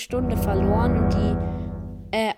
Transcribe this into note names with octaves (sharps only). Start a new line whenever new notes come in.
G1 E2